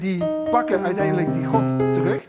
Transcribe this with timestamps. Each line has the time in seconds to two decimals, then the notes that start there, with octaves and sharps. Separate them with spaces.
0.21 D#4
0.46 D#4
0.73 G3
0.99 D#3
1.27 C3
1.53 C3
1.80 G#4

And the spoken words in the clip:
die pakken uiteindelijk die God terug.